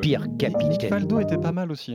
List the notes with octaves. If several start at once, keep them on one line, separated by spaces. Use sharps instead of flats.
D#3 G#3
A#2
G#3
A#2 D5
G#3
G2
D#3 G3
G2 D#5
D#3 G3 F4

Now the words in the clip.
pire Et Nick capitaine. Faldo était pas mal aussi.